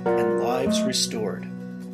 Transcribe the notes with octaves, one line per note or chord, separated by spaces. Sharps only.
F4 A#4 D5 F#5
A3 D#5